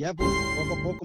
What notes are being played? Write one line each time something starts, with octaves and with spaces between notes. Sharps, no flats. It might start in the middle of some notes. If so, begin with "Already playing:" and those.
G1 D2 A2 G3 C#4 G4 C6 C7